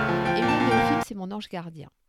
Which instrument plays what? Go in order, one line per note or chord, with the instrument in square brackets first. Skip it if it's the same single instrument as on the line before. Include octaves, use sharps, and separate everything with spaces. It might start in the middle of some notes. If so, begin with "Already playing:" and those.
Already playing: [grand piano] C#2 C#3 A3 F6
F3
F3 G5
A#2 G5
A5
A#2
G5
A#3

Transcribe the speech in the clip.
Eh bien, Néophime, c'est mon ange gardien.